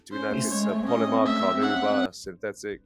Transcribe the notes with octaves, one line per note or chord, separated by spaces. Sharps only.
C#4 C5
A3
G#3 C#5
A3
C4
C#4 D#5
C4
A3 E5
C4
C#4 F#5
C4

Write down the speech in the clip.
Do we know it's, if it's a polymer, carnauba, synthetic?